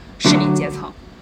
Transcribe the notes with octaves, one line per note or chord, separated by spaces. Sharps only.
D2 D3 F#3